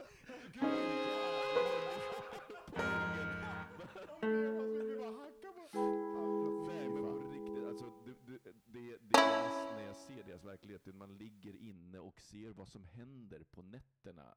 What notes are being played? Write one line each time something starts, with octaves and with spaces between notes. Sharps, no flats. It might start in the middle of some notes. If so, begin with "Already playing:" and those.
C#4 D#4 G#4 C5
B4 C6
F2 G#2 A#4
A3
G#3 E4 G#4 B4 G5 B5
C#4 E4